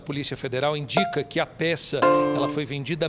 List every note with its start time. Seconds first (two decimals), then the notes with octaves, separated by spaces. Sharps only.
0.97 F5
2.02 D3 F4 C5